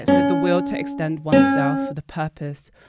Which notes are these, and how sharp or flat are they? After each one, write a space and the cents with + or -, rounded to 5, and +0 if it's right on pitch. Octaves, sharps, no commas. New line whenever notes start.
C#4 +25
C#4 -25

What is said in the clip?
Yeah, so the will to extend oneself for the purpose